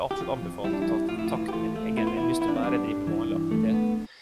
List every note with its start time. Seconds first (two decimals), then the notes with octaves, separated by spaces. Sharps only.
0.11 G4
0.21 F2 F4
0.42 F2
0.64 G3 E4
0.73 D4
0.82 F2 E4
1.09 A2 F4
1.19 E4
1.28 E3 F4
1.48 G4
1.53 A3 F4
1.76 A3
1.97 B3 E4
2.07 F4
2.17 E2 E4
2.41 B3 E4
2.48 D4
2.56 C4
2.63 G3 D4
2.86 G2
3.07 E3
3.30 G2
3.51 A3
3.74 B3